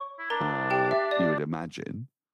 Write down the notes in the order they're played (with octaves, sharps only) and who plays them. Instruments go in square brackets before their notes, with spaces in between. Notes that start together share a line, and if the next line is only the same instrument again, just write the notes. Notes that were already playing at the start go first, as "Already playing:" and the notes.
Already playing: [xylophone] C#5 C#6
[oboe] E4
[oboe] D4 [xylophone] A#4 A#5
[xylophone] G4 G5
E5
D5